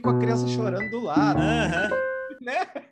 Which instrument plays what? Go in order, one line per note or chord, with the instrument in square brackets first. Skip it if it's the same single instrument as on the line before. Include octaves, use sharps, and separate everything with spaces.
[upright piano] B2
B6
D3
D#2
F#6
C5